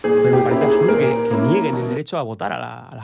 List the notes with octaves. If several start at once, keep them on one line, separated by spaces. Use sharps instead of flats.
A#2 G#4
G4
A#3 C#4 E4
G#4
A#2 A#4
A#3 C#4 E4
B2